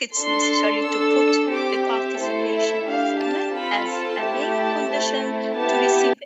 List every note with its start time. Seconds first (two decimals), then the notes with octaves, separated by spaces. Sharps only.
0.15 D4 A4 C6
0.83 D4 A4 E6
1.50 C4 G4 D6
1.85 E5
2.18 A3 E4 A4 C5
2.52 E5
2.85 D4 G4 F5
3.19 A5
3.53 C4 F4 A4 B5
3.87 A5
4.21 A3 E4 G4
4.54 A5
4.89 A3 C4 E4
5.56 B3 E4 G4 A5